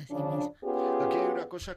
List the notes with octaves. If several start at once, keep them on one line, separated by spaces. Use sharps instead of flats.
C#3 F3 D4
B3 C#4 F4 G4 G#4